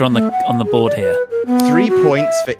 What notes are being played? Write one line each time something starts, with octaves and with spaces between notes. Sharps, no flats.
A3
F#5
G#4
D5
B4
A#4
B3
F#4
E5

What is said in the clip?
are on the on the board here? Three points for